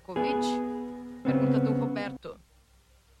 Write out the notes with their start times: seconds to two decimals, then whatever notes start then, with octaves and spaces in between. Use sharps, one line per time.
0.16 B3 G#4
1.25 C#3 B3 C4